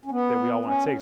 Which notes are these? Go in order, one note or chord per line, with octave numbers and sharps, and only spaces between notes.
C#4
B3
C#4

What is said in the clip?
that we all want to take.